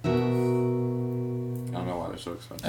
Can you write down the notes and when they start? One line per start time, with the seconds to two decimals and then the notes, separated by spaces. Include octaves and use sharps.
0.04 B2 F#4 A#4 E5